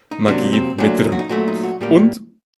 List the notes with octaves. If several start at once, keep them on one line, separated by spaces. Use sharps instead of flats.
D#4
C3 F#3 A#3 D4
C4
A#2 F#3 A3 D4
D#4
F#4
D#4
A#2 F#3 A3 F#4
D#4
F#4
A2 G3 A#3 G4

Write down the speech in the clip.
Magie mit drin. Und